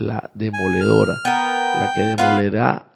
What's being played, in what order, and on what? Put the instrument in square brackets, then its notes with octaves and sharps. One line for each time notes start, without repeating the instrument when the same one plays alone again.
[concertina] G#5
F6
[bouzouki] B3 A#4 [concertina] G5
[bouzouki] B3 F4 B4 [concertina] F5